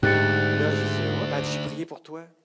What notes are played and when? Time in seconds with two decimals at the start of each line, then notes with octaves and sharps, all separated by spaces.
0.03 D2 G#2 D#4 G4 F#6 A6 C#7